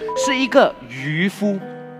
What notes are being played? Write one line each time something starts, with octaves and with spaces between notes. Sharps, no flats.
A4
B5
C5
B5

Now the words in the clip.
是一个渔夫。